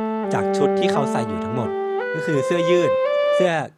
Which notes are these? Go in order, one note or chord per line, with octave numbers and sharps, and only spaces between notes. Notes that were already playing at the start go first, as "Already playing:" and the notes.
Already playing: A3
G3
A3
A3
G4
B4
C5
D5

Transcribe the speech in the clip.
จากชุดที่เขาใส่อยู่ทั้งหมดก็คือเสื้อยืดเสื้อ